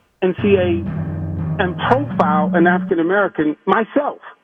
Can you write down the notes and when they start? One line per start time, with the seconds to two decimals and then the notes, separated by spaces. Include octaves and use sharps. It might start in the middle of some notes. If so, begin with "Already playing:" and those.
0.38 F#2 A#2 G3
0.86 F#2 D#3 F3 C4
1.37 F2 D#3 F3
1.84 A#2
2.10 F#3 G#3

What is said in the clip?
and see a and profile an African American myself.